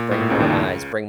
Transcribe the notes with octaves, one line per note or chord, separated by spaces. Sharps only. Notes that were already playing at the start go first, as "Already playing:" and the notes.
Already playing: A#2
A2
A#2
C#2 C#3
D#2 D#3
C#2 C#3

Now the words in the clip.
bring more eyes, bring